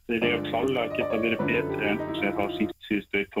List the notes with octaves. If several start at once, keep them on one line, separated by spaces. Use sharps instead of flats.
G2 D3 F3 G#3 D5
D5
D#5
D5
C#5
F#2 D3 F3 B4
A4
G4
G4
D#4
E4
F4
F4